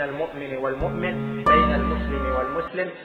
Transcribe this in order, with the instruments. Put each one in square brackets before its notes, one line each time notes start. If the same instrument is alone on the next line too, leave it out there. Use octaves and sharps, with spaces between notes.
[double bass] C#3 [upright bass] A3
[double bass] C#3
[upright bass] C2 [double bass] F#3 A#3 [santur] D5
[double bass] C#4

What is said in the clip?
المؤمن والمؤمن بين المسلم والمسلم